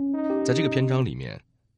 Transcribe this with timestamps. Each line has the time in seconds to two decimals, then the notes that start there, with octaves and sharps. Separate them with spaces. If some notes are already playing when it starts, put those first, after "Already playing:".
Already playing: C#4
0.14 D#4
0.30 G4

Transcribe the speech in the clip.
在这个篇章里面，